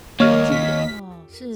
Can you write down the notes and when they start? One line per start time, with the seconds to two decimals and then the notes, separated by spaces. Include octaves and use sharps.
0.20 D#2 A#3 C#5 D#5 F6
0.52 B6